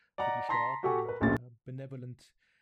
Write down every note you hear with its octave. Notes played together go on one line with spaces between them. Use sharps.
D5 D#5 F#5 A#5
A5 A#5 C6 A#6 B6
F#4 G4 A4 F#5 G#5 C#6
A#4 B4
D1 A#1 A#2 C#4 A6